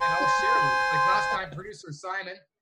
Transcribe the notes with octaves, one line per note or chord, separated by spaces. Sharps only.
C5 G#5 C6